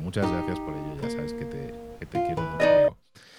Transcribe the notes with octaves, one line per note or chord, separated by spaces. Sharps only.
D#4 G4
A#3
F4
E3 B4
D#4 D5 D#5